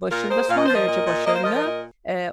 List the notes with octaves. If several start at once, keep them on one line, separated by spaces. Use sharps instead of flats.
A#2 F4 A#4
A#3 G#4 C5
A#2 F5
D#5
F3 C5
A#4 D#5
A#2
A#2
A#3 D#5
C5
F3 A#4 D#5
A#4 D#5
A#2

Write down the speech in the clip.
başında son derece başarılı e,